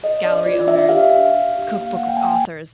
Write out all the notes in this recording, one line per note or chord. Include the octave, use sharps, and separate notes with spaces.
G#4 D#5
D4 D5
F4 D5
D4 E5
E5
G4 F5
D4
D4
G4
A#3 F5
A#3 F#5
G5
A#3 G#5